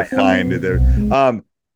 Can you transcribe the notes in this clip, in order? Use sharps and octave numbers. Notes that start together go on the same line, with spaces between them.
C4
B3
B2
B1
G#3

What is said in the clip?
Right find it there. Um,